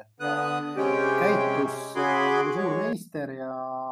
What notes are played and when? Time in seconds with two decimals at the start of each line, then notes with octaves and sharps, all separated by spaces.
0.20 D3 B3 D#6 F#6
0.77 C3 G#3 C#4 G4 G5
1.96 F#4 G#4 B5 C6 D6
2.57 G#3 C#5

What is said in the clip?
et äh, käitus äh, nagu suur meister ja